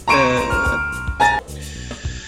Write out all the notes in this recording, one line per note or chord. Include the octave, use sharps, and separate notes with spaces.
A#5 C6 C#6 D7 E7
F6
G#5 A#5 A6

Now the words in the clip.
Uh,